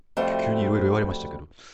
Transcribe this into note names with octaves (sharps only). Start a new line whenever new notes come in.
F2 G3 A3 F#4 C5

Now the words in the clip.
急にいろいろ言われましたけど、